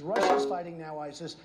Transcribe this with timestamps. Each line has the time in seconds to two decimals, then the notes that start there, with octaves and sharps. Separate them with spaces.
0.16 G3
0.23 F#3
0.30 C#3